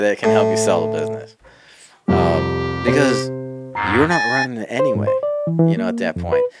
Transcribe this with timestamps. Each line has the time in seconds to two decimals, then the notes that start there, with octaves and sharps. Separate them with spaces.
0.24 A2
2.08 C2 F2 G4
2.87 C3 C5
3.75 F2 G#2 A#5 C7
4.10 G#5 A6 A#6
4.79 C5
4.95 G#2
5.07 C5
5.23 D5
5.47 E3
5.59 E3
5.77 A#3
6.16 F2
6.32 B4